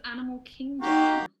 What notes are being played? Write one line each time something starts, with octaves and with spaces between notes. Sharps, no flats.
A#3 D#4 F#4 G4